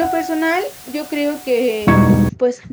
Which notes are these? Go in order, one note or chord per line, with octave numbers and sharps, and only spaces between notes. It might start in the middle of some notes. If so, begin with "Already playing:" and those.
F#5
E1 G3 D#4 C#6 G#6 C#7